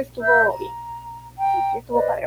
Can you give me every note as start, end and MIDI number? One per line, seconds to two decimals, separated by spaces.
0.21 0.43 76
0.21 0.43 88
0.21 0.43 91
0.44 1.26 82
1.39 1.73 79
1.39 1.73 82
1.91 2.09 71
1.91 2.09 72
1.91 2.09 74
1.91 2.09 75